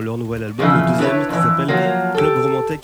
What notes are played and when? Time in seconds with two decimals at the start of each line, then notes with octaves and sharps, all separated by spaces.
0.59 F2 C#3 E3 F3
0.98 D4 E4 A4 B4 C#5
1.29 F2 E3
1.68 F3 F#3 A#3
2.15 G4 A4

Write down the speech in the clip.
leur nouvel album, le deuxième qui s'appelle Club Romantique.